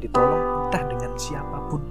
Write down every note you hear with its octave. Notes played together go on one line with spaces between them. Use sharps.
B3 G4